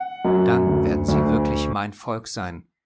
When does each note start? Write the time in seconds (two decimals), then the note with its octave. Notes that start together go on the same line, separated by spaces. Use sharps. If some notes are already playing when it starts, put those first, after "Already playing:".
Already playing: F#5
0.25 F#2
0.67 D2
1.08 D2